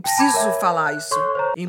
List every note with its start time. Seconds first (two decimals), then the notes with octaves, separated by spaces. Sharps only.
0.04 G5 A5 A#6
0.17 G#5 A5 B5 D6 G#6
0.34 A#4 C#5 E5
0.86 F#6
1.11 A4 C#5 C6 C#6
1.35 C5 C#5 A#5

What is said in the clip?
preciso falar isso em